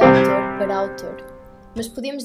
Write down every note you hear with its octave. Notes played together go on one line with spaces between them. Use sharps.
C3 G3 C4 G4